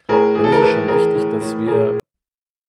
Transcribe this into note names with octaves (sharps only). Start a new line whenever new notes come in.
A2 G#4 A#4
E3 G#4
A4
A#4
E3 A4 B4
E3 G#4 A#4
A2
A2
A#2 G#4 A#4